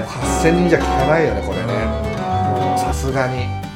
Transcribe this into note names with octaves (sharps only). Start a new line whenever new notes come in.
F#2 A2 F3 G3 C#4
C4 F4 F#4 A4 A#4 C5
E4 G#4
B2 F#3
C#3 F#3
A#3 C4 C#4 F#4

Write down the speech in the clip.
もう8000人じゃ効かないよねこれね、もうさすがに。